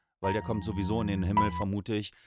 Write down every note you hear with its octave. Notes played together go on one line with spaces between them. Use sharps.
E2 A#5
F3
E2
F3
F3
F3
E2 B5